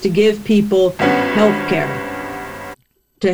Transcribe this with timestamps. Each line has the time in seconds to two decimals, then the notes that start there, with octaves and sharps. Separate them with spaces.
0.99 G#1 G2 B3 C#4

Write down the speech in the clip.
to give people health care to